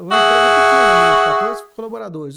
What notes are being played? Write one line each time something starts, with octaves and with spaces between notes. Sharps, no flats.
F#4 G#4 E5